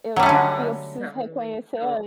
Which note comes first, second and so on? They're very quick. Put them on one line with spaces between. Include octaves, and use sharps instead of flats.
F#3 G3 A3 C#4 D3